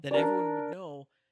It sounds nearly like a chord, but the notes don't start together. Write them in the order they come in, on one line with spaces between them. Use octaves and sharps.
D5 A#4 D4